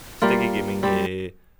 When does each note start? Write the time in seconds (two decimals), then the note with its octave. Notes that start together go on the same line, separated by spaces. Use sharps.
0.22 G3 A#3 F4
0.83 G3 C4 G4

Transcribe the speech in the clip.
siis tegigi mingi,